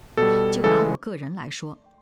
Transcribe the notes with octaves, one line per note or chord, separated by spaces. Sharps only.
B2 G3 A4
C#3 E3 G#3 A4